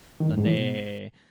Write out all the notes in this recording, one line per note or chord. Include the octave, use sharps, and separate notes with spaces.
D#3
G2
G#2
E3
B2